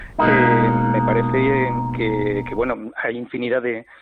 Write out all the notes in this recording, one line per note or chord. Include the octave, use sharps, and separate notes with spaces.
B2 G#3 A#3 D#4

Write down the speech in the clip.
me parece que, bueno, hay infinidad de,